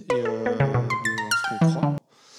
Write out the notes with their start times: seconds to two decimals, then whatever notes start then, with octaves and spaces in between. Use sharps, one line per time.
0.10 B4
0.25 A4
0.46 B3
0.60 C#3
0.74 B2
0.90 C6
1.05 A6
1.18 A#5
1.31 F6
1.44 G5
1.61 E3
1.83 D3